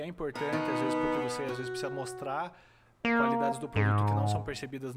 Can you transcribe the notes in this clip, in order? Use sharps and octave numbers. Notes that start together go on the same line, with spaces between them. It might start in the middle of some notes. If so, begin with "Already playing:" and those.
B2 B3 A#4
D#3 D#4
F#4
A#3
G#2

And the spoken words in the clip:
é importante, às vezes, porque você às vezes precisa mostrar qualidades do produto que não são percebidas